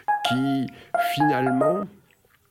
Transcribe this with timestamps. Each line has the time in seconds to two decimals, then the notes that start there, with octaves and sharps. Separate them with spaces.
0.08 G#5
0.25 F5
0.94 F5
1.20 G#5
1.46 F5
1.61 D#5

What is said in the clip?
qui, finalement,